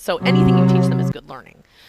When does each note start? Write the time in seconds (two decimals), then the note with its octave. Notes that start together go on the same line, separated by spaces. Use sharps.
0.20 C3 F#3